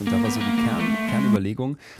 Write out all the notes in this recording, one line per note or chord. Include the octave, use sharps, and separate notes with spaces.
A#3
B3
A3
A#3
A#3
A3
G#3
A3
G#3